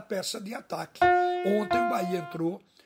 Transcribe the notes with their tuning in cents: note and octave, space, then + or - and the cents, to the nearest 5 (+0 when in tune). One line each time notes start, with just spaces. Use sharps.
F4 +40
F4 -5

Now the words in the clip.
peça de ataque. Ontem o Bahia entrou